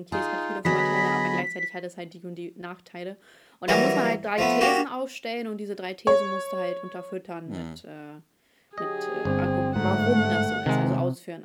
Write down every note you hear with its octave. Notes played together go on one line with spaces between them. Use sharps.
D#4 F4 G#4
D3 F#3 B3 G#4 D#5 B5 B6
E3 F#3 G3 A#4
F3 A3 B3
G3 A#3 F#4 G4
C#5
D3 F#3 G4 G#4 D#5
G1 C4
G#2 A3 F#5
C3 D#3 G#3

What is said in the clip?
okay, es hat viele Vorteile, aber gleichzeitig hat es halt die und die Nachteile. Und da muss man halt drei Thesen aufstellen und diese drei Thesen musst du halt unterfüttern mit, äh, mit äh, warum das so ist, also ausführen